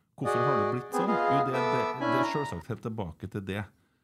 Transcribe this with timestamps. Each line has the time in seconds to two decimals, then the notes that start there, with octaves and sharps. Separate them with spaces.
0.25 F#4 G#4 D5 D#5
0.93 B3 C4 G#4
1.08 B3 F4 G#4 D#5 F5
1.53 B3 A4 E5 D6 E6
2.01 C#4 D4 E4 G#5 B5
2.23 A#5